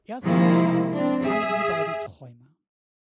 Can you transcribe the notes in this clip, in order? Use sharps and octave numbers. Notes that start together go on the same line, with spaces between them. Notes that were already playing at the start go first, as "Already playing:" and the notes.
C3 D#3 F3 G#3 A#3 E4
C4 D4
G#4 E5